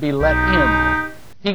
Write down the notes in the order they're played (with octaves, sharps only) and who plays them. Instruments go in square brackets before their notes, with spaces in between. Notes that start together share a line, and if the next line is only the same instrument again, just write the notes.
[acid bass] B1 [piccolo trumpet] D#4 [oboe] G4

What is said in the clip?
be let in. He